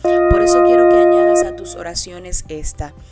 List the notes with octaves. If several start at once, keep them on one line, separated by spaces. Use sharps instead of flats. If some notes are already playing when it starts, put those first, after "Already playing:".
F4 D#5